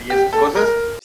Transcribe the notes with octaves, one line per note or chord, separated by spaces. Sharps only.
G4
A4
A#4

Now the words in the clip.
y esas cosas.